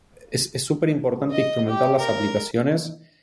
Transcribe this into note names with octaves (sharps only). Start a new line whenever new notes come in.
D#5
G4
A#4